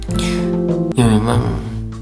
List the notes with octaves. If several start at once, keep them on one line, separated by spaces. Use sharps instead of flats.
F3
F3
F3
F3
E3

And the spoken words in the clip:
Ya memang